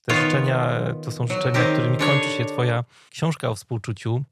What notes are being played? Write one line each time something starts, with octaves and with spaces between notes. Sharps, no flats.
D#3 B3 F4 C#5
F#3
D#3 C4 G4 A#4
D3 D4 C#5